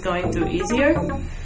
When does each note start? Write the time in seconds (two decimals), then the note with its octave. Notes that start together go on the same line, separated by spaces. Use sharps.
0.24 B1 A2 E3 F4
0.41 G4
0.60 G#4
0.70 D#4
0.78 D4
0.95 D#2 C#3 F3 D4
1.09 C#4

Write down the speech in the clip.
going through easier,